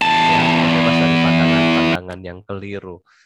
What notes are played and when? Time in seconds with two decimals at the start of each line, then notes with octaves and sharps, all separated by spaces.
0.02 E2 A5